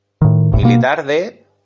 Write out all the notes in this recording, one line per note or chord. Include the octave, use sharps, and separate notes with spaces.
A2 D#3
D1 G1 A2
B2 A#3